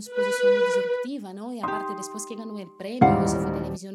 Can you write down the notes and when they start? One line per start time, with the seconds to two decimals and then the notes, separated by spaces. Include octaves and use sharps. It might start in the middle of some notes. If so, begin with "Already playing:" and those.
0.15 B4
1.63 D#4 G4 C6 D#6
3.01 D#1 E2 G#2 G3 F4 F5 F#5